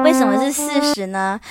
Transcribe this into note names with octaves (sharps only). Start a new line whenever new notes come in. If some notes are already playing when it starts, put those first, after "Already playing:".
Already playing: C4
D4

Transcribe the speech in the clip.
为什么是四十呢？